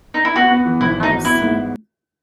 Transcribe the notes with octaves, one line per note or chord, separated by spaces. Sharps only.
D#4
E4
B3 F#4
B3
E3
G#1 E4
F#3
D#4
F#3
B3 E4
G#2